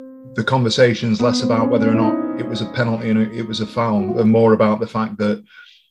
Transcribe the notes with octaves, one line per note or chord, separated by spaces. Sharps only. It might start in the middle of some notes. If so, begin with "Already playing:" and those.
Already playing: C4
B3
C4
C#4
C#4
E4
D#4
F#4
F4